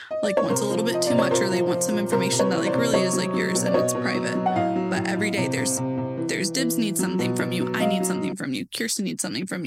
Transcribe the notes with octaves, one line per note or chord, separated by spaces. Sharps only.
D#5
D5
C#5
C3 A#4 C5
F3
F3 D#5
C3 D5
C#5
A#2 A#4 C5
F3
F3
A#2
C3 A#4 C5
C3
B4 C#5
E3
C5 D5
C3
F#3 C#5 D#5
F#3
F#3
B2
D5
B2 C#5 D#5
B2
F#3
F#3
F#5
A2 D#5 F5
F#3
A2
A2
C3
C3
C3
C3
E3
E3
E3
E3
F#3
B2
B2
F#3
F#3 D#5 F5
F#3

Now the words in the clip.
like wants a little bit too much or they want some information that like really is like yours and it's private. But every day there's there's dibs needs something from you i need something from you kirsten needs something from